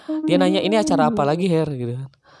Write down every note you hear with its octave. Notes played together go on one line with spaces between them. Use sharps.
D#4
D#4
C#4
D#4
C#4
A#3
G#3
F3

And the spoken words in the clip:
Dia nanya, "Ini acara apa lagi, Her?" gitu kan.